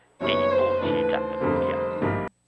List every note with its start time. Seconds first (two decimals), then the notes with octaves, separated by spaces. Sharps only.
0.21 F#1 F#2 D#3 G3 B3 C#5
0.51 C5
0.81 D#2 C#3 E3 A3 D4 B4
1.11 C5
1.40 F1 F2 D3 G3 A#3
2.01 A#1 G#2 D#3 G3 A#3